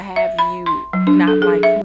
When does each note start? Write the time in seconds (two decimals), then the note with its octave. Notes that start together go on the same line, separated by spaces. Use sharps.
0.16 E5
0.39 B5
0.66 C6
0.93 F#3
1.07 D4
1.27 A4
1.42 G#4
1.63 E5